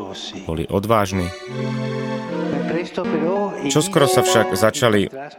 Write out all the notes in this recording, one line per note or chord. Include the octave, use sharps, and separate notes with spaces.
F#4 D5 B6 C#7
C3 A3 C5 A5 C#6
F3 A#3 D#4 A#4 B4
G3 A#3
G#5
F#4 C5 C#5
C#5 F#5 B5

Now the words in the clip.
Boli odvážni, Čoskoro sa však začali